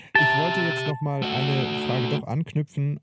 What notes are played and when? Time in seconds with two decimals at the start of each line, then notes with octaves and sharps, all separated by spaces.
0.15 G4 E5 A5
1.22 A3 F#4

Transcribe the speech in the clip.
Ich wollte jetzt noch mal eine Frage doch anknüpfen.